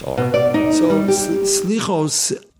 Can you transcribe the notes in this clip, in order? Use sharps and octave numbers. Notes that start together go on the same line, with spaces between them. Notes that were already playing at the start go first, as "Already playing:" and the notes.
B2
D5
D#4
G3
G4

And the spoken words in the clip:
are. So Slichos